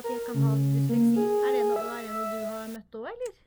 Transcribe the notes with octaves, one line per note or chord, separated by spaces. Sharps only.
A#4
C#3
A#3
G#4
E5